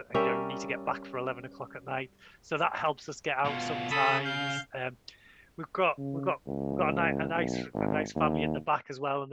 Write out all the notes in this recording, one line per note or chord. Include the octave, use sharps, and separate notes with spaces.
G3 C#4 A#4 E5
B2 F4
C#3 A4 B5 D#6
F5 G6
C#3
C#2
B1
G#1
D#2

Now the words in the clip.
you know, you need to get back for 11 o'clock at night, so that helps us get out sometimes. Um, we've got we've got we've got a, ni- a nice a nice family at the back as well, and